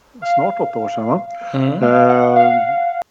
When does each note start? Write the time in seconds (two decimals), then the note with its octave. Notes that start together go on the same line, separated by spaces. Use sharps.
0.22 F5
1.82 F5
2.09 F#5
2.36 F5